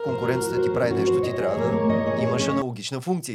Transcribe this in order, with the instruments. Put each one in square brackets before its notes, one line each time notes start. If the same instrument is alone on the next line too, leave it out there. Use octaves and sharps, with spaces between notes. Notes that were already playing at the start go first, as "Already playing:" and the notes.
Already playing: [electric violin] A#4
[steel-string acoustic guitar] C5
F#4
F#4
C5
C#4
F#4
C5
[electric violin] C#5 [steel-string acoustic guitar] D#5
[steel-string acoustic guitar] G#4
A#3
A#3
D#5
G#4
G#4
C#4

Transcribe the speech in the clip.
конкуренцията ти прави нещо, ти трябва да имаш аналогична функция.